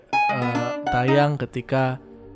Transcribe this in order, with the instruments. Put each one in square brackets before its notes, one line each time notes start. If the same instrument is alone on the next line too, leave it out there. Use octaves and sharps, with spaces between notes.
[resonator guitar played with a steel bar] G#5
G#3
B3
D4
F#5
D#4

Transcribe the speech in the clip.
eh, tayang ketika